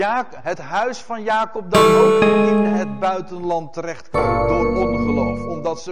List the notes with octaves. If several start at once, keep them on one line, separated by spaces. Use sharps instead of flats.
E3 G3 A3
G#3 G#4 D#5
G1 A#2 A#3 A4 B4 D5 C#6 C#7